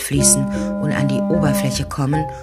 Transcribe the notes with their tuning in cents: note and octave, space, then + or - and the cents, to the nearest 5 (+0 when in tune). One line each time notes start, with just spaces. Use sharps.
G3 +40